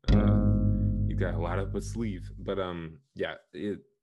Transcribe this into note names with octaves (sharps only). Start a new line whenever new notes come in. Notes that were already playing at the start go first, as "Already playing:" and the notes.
G1 G#2